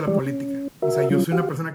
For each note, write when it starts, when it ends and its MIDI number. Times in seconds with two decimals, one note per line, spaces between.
0.07 0.19 52
0.07 0.19 55
0.07 0.19 56
0.07 0.19 67
0.07 0.19 74
0.26 0.68 61
0.82 1.09 66
0.82 1.09 70
0.82 1.09 76
1.10 1.24 54
1.10 1.24 55
1.10 1.24 61
1.10 1.24 65
1.32 1.49 66
1.32 1.49 67
1.32 1.49 77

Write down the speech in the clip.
la política. O sea, yo soy una persona